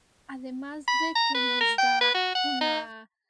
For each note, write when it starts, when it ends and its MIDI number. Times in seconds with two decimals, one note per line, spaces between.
0.88 1.09 83
1.15 1.30 82
1.34 1.59 71
1.61 1.73 70
1.78 1.98 79
2.01 2.10 71
2.15 2.31 66
2.35 2.56 78
2.61 2.79 63